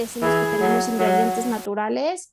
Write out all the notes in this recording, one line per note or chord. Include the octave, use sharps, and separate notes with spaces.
E3 G#4
F#3
F#3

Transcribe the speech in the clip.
decimos que tenemos ingredientes naturales,